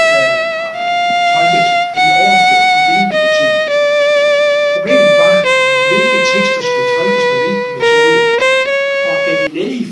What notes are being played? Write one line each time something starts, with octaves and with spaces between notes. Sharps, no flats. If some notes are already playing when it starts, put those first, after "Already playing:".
Already playing: E5
F5
F#5
D#5
D5
D5
C5
B4
A#4
C5
C#5